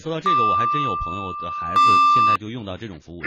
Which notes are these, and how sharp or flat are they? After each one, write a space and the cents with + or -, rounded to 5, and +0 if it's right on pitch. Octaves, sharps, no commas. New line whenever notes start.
D6 +15
D6 +15